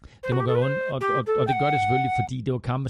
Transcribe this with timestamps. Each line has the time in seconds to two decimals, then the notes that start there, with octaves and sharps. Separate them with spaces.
0.23 C5
0.32 F#4
0.40 G4
0.47 A4
0.55 B4
0.62 C5
1.01 G4
1.27 A4
1.47 G5
1.52 F#5